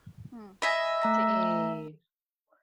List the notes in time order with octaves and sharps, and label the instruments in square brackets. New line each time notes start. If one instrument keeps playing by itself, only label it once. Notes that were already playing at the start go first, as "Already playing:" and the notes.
[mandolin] D#5 E5 G#5 [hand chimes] B5
[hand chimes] A3 A#5 A#6